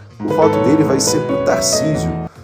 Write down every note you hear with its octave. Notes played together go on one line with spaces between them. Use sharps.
G#2
B4
G#2 A4
C#5
E3
G#3
B2 B4
C#4 C#5
F#3 E5
A3 D#5
E2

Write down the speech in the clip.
o voto dele vai ser para o Tarcísio,